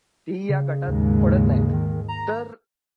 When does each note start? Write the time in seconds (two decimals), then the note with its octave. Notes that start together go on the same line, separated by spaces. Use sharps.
0.49 C#3
0.84 D#2 G#2 G#3
1.73 D#3
2.08 A#5